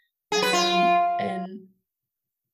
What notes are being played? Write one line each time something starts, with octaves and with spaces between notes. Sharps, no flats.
G#4
B4
F4